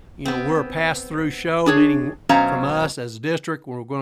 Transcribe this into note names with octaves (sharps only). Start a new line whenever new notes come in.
B3 C4
D4 G#4 C#5
B2 F#3 C#4 C5 F5 A#5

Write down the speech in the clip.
You know, we're a pass through show, meaning from us as a district, we're going